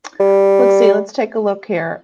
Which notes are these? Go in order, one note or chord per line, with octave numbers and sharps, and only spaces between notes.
G3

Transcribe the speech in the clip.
let's see. Let's take a look here.